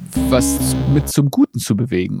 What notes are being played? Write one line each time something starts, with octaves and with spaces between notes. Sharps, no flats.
C#2 C4
C#4
C3 C4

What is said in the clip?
was mit zum Guten zu bewegen.